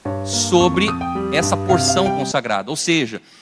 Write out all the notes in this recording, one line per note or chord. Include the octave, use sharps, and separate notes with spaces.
G2 C#5
A#3
F2 C#6
C#6
F2 D#6
G5
G3
G2
C3 F5
F5
G3
G5